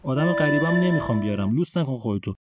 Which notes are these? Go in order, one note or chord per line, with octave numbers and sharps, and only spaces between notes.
E4 D5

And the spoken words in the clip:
آدم غریبم نمی‌خوام بیارم. لوس نکن خودتو.